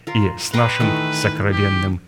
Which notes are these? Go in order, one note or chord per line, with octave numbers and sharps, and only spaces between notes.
F4 A#4
B4 G5 A#5 C6
D#3 E3 A3
G4